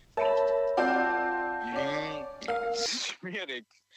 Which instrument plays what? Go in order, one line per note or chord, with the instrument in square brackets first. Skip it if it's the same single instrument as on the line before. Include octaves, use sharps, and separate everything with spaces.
[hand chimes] A#4 C#5 E5 [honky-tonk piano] A5 B5
[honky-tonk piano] C4 F4 D5 [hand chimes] F#5 A5 G6
[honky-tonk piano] C#4 D5
[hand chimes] A#4 [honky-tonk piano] F5